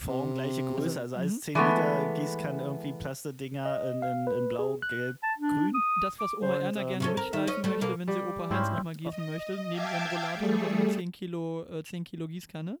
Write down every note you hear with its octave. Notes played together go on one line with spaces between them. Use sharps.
C3
E3 G#3 A3 B3
D#5
F5
B4
G#4
F#6
A5
D4
D#6
D6
C5
C3 C#4 A4
A#4
D#3 E5
C#4 D#5
G3 A3
B2 A#3
G3 D6
G#2 C4 C#4 E4 C5
D#5
E5 F5 G5 A5 D6 G#6
G3 A3 G#4 A4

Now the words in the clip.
Form, gleiche Größe, Also, also, alles mhm. 10 Liter Gießkannen, irgendwie Plastedinger in, in, in blau, gelb, grün. Das, was Oma Und, Erna ähm, gerne mitschleifen möchte, wenn sie Opa Heinz nochmal gießen möchte, neben ihrem Rollator nochmal so eine 10 Kilo, äh, 10 Kilo Gießkanne.